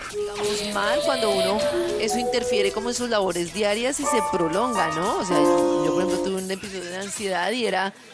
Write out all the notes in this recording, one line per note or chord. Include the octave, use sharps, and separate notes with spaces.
G#4
D#5
D5
E5
E5
D5
F4
G#4
F#5
B4
G4
D5 A5 C#6
A#5 C#6 D#6
D4 F4 C5